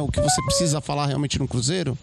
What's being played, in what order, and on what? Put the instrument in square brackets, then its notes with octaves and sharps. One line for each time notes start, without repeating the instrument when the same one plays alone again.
[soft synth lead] D5
F#5
C6
C#5